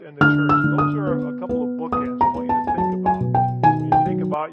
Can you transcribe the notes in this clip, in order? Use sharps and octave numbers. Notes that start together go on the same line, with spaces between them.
D3 F6
E6
D3
D#6
B3
B3
B3 D#6
A#5
B3
A5
G#5
F#3 A5
G#5
B2
G5
D#3 G#5
G5
F#3